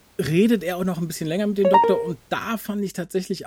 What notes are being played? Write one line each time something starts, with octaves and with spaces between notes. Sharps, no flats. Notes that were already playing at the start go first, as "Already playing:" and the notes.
C#5
A#5
A#4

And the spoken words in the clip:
redet er auch noch ein bisschen länger mit dem Doktor und da fand ich tatsächlich